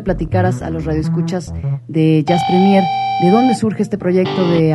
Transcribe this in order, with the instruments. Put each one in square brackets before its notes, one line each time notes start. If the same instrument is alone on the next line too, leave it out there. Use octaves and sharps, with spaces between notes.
[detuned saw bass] F1
G#2
B2
E2
C#2
E3
E2
C#3
[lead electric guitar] F#5 G5
D3 G4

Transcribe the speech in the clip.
platicaras a los radioescuchas de Jazz Premier, de dónde surge este proyecto de